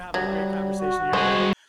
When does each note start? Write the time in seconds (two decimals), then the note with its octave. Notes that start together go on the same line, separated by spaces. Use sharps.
0.14 F#3 G3
0.77 F#4
1.13 G3 G#3 C5 G#5